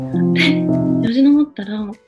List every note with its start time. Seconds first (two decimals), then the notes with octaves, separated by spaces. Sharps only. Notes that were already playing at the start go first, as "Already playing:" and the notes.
Already playing: C3 C4
0.14 F3
0.41 D#4
0.69 C3